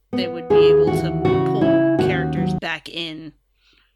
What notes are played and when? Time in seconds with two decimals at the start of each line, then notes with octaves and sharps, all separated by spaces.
0.13 B3
0.50 D#2 G#4
0.87 E3 F#4
1.25 C#3 F#4
1.61 C#4 E4
1.99 D#2 F#4
2.36 F#3